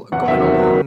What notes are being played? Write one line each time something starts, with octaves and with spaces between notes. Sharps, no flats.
E2 F#5
D#3 F#3 E5
E2
D#3 F#3